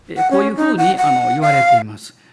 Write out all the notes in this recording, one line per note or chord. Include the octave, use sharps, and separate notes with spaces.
F#5
C#4
D#4
F#5
F#5
F5